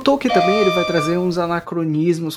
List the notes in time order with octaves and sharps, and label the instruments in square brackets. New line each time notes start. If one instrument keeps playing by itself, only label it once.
[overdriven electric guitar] D#5 [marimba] F5 [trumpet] D6